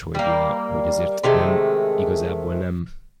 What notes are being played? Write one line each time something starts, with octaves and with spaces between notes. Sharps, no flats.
G3 A#3
C3 D#3 G#3 A3